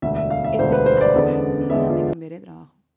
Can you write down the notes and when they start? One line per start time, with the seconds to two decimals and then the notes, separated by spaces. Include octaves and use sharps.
0.02 E1 D2 D3 E5
0.16 E5
0.30 F5
0.44 E5
0.58 E1 D2 D3 C5
0.72 B4
0.86 C5
1.01 D5
1.14 E2 D3 G#3 B3
1.70 E2 D3 G#3 B3 E5
1.89 F4